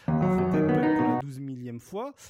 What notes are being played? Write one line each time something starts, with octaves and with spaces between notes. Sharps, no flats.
D#2
F#3
F#2
D#3
B3
D#4
B2